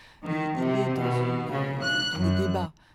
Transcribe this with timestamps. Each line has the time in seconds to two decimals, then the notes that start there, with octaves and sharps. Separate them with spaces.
0.23 D#3
0.57 C3
0.97 B2
1.50 C#3
1.81 F#6
2.17 F#2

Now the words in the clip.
Il, est euh, dans des débats